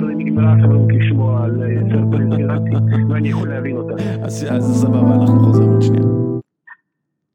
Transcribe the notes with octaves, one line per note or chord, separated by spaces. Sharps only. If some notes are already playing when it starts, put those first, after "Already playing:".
Already playing: E3 A3
E3
A2 A3
E3
A2
A2
E3
A2
G3
A2 A3
E3
E3
A2
E3 A3
E3
E3
E3
A2 A3
E3
A2 G3 B3
A3 C4
A2 A3
A3 C4
A2 B3 D4
A2 C4 E4
E3 E4 G4
E3
B2